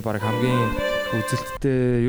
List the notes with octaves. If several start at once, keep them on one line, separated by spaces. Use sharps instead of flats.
G3 A#3 D4 B4
C5
D5
C5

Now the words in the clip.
баг хамгийн их үзэлттэй